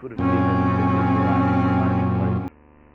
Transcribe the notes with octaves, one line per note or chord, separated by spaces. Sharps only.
F#2 A#2 C4 C#4